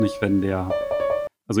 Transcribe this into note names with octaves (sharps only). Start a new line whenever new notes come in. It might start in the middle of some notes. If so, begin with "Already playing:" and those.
Already playing: C#5
D5
C#5
D5
C#5
D5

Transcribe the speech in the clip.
nicht, wenn der, also